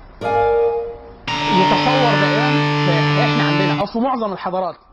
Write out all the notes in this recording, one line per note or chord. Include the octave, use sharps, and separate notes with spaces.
A#4 D5 D#5 F5 G#5
D3 A#5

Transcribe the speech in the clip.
يتصور دائما إحنا عندنا أو في معظم الحضارات